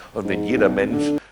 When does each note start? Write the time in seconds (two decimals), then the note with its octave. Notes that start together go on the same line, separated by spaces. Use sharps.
0.25 G#2
0.57 B1
0.77 D1
0.93 D3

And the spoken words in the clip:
Und wenn jeder Mensch,